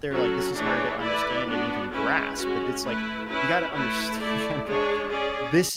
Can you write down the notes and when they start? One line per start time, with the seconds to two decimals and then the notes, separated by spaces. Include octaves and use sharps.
0.11 F#3 C#4 F#4 A4
0.56 E3 A3 D4 G#4 C#5
1.02 A3 E4 B4 D5
1.47 B3 D4 F#4
1.93 G#3 C#4 E4 B4
2.38 G#3 C#4 F#4
2.84 A3 E4 B4
3.28 C#4 E4 B4
3.74 A3 E4 B4
4.19 A3 E4 A4 D5
4.64 G#3 D4 G#4 C#5
5.10 C#4 G#4 D5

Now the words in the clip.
there like this is hard to understand and even grasp but it's like you got to understand that this